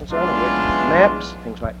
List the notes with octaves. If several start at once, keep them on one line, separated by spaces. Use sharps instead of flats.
E3 G#3 B3 C#4 D4 F4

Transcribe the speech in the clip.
and so on, are working with maps, things like